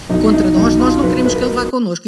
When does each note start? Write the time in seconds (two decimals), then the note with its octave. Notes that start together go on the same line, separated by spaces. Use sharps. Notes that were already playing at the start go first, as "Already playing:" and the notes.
0.10 B1 D#4
0.33 D#4
0.56 B1 D#4
0.79 F4
1.03 B1 B4
1.25 B4
1.34 A#4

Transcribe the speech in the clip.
contra nós, nós não queremos que ele vá connosco.